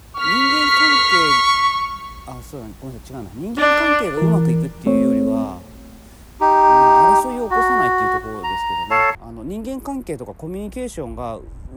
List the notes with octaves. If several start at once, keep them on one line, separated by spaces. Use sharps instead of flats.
C#6 F6 B6
D4
E3 A#4
A3 C4 C#5
D#4 G4
F#4
A#5
A4 C#5 F5 A5